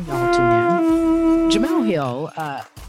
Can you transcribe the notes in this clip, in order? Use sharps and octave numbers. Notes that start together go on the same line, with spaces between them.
F4
E4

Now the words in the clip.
Y'all tune in. Jemele Hill, uh,